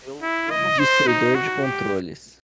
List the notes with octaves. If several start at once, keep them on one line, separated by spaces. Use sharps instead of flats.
E4
D#5
C5
D#4
F#4
G4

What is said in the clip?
eu, eu não Destruidor de controles.